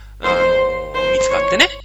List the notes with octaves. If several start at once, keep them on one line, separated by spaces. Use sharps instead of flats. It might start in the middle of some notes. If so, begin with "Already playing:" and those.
C5
C5
C#5